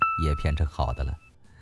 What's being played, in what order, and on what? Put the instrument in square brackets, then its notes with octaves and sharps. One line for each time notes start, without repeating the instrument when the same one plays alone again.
[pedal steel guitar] E6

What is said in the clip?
也变成好的了。